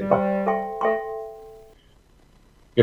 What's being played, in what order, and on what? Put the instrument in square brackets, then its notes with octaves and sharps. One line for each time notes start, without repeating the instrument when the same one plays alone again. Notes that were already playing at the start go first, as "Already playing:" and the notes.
Already playing: [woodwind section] G3
[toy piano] G4 C5 G5 C6
A4 E5 G5 C6
[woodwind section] A3 [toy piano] A4 E5 G5 C6